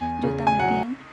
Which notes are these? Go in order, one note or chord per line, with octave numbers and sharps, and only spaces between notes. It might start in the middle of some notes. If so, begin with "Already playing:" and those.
Already playing: E2 G#5
C#3
G#5
F#3 F#5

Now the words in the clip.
yo también